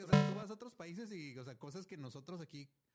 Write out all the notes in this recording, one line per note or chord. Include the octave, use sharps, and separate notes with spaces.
D3 G3